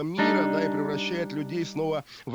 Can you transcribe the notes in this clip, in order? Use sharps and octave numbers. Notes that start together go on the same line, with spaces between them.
G3 D4 D#4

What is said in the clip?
мира, да, и превращает людей снова в